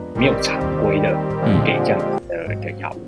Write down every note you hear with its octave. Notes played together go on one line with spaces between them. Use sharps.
D#3 G3 C4 G4
D3 F3 G#3 C4 G4